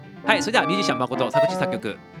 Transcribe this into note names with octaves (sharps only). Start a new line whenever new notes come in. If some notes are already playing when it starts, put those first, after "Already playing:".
A#2 C#4 D4
D#3 C#4 D6
C3 F3 A#3 B3 E4
E5 A#5
F#3